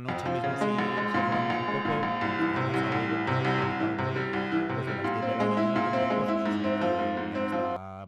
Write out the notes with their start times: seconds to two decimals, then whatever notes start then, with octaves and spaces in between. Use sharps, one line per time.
0.09 F2
0.26 F3
0.44 C#3
0.61 G#3
0.79 A#1
0.97 G#3
1.14 A#2
1.32 A#1
1.50 A#1
1.68 G#3
1.85 A#2
2.03 A#1
2.21 C2
2.39 E3
2.56 C3
2.74 C2
2.92 C2
3.09 E3
3.27 C3
3.45 C2
3.62 C2
3.80 E3
3.99 C3
4.16 G3
4.33 C2
4.52 E3
4.69 C3
4.87 G3
5.04 A#2
5.22 C4
5.40 G#3
5.57 E4
5.76 A#2
5.93 C4
6.10 G#3
6.28 E4
6.46 G#2
6.64 C4
6.82 F3
6.99 G#2
7.17 G#2
7.35 C4
7.52 F3